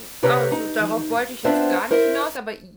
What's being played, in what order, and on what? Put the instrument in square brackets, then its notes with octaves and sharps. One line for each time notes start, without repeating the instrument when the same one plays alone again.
[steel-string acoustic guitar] C3 G4 B4 C#5 A#5
D#4
B3 C4 D4 F4 C5 E5
E4 A#4 C5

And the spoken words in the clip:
Also darauf wollte ich jetzt gar nicht hinaus, aber